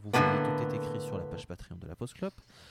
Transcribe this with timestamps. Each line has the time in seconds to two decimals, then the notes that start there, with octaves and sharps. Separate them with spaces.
0.13 A2 D3 F3 G#3 A#3 B3